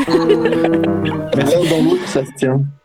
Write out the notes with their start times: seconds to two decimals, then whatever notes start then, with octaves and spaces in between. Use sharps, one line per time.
0.07 E3
0.24 A#3
0.39 E3
0.54 E3
0.71 G2
0.87 G2
1.02 D#3
1.18 D#4
1.34 A#2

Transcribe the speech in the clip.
L'un dans l'autre, ça se tient.